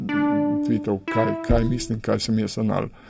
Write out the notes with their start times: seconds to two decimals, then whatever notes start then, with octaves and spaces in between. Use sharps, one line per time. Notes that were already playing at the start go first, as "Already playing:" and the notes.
0.09 D4
1.08 E4